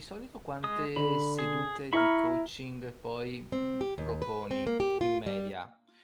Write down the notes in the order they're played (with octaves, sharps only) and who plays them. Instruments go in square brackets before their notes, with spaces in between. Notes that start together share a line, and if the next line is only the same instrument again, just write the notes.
[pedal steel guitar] G#3 D#6
[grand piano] D3 [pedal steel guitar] B5
[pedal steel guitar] G#4
[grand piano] E4 A#5 F6 [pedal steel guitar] B5 C#6
[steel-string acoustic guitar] C4
G4
D#2
B4
C4
A#3
G4
F4
G3